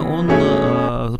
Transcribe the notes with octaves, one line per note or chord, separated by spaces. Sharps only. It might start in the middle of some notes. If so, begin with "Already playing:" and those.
Already playing: C#3 E3 B3
B2 A3 C#4 G#4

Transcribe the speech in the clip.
он э,